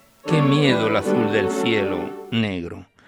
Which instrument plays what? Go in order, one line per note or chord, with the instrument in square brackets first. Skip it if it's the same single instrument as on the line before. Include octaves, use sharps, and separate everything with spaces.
[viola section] D3 G3 B3 D4 A4 C#5
E3 G3 D4 G4 B4
D3 G3 B3 D4 F#4 A4
F#3 A3 C#4
G3 D4